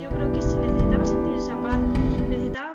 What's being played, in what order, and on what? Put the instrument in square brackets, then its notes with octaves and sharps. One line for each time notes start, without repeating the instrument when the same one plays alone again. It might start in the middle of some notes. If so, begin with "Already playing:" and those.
Already playing: [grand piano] E3
[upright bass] C3 [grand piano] B3 D4 G4
[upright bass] C3 [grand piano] E3
[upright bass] D3
[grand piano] B3 D4 G4
[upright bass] G3
[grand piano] E3 [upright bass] A3
[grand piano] B3 D4 G4
E3
B3 D4 G4
[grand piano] E2 [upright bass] B3
[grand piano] D3 G3 [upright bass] C4
[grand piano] E2 [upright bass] D4